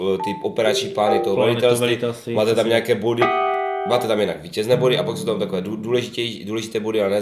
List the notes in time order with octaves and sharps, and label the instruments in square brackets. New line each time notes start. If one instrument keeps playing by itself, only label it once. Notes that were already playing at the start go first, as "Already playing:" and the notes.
[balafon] A5
F#4 G4
F4 A#4 B4 D5 G5
[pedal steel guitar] G4 E5 F#5 D#6
[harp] D3 F#3 A#3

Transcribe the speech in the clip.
ty operační plány toho plány velitelství, velitelství, máte tam nějaké body, máte tam jinak vítězné body a pak jsou tam takové důležité, důležité body, ale ne